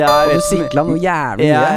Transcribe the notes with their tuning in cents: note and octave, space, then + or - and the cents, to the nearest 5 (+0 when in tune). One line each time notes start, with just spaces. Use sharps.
D5 +15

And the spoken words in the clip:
Ja, jeg og du sikla noe jævlig Ja, mye.